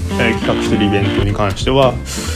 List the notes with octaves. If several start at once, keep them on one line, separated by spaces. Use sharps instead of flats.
G3
A#3 D4 F4
G3
A#3 D4 F4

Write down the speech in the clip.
え企画してるイベントに関しては、